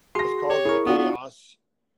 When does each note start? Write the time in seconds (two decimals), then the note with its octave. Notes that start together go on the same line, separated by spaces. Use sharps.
0.15 F#4 G#4 C6 A#6 C7
0.50 G4 C#5
0.65 E4 G#4 A#4 C#6
0.86 B3 D4 F4 F#4
0.98 B3